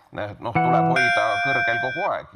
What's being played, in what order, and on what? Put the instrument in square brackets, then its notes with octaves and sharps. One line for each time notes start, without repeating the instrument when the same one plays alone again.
[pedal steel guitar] E3 F#5
[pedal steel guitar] F5 [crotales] F#6 G6 D7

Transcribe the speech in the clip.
noh, tuleb hoida kõrgel kogu aeg.